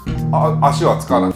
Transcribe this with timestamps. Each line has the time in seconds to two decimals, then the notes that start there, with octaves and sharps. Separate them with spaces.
0.07 A#1 D#3
1.10 F#2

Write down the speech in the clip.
あ足はつかなくて。